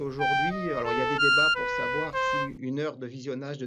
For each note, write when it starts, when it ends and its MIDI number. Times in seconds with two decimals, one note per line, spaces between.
0.20 0.50 79
0.51 0.83 75
0.84 1.16 69
1.18 1.53 89
1.56 2.07 71
2.14 2.44 72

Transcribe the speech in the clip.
Aujourd'hui, alors il y a des débats pour savoir si une heure de visionnage de